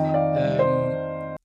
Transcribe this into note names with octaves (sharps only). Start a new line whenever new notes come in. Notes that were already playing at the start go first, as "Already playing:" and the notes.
Already playing: F2 D#3 D#5 G5
D5 F5
D5
C5